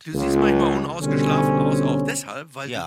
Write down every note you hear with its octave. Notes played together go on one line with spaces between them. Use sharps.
C#2
C2 B2 D3 C4 C#4